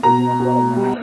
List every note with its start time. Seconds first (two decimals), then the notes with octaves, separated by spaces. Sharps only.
0.03 B2 A#5
0.40 B2
0.76 G3